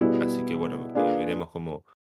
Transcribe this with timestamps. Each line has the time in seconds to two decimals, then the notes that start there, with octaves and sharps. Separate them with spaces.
0.01 B2 G3 B3 E4 G#4
0.95 A#3 D4 F4 G#4 B4